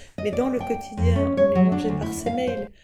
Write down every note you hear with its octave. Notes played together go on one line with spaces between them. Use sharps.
D#5
D5
G5
F2
C#4
C#5
F#3
D4
D2
E4
F5
C5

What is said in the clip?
Mais dans le quotidien, on est mangé par ces mails.